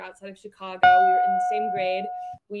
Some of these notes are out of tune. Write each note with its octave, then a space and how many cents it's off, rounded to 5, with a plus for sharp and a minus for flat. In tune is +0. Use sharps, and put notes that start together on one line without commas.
F#5 -35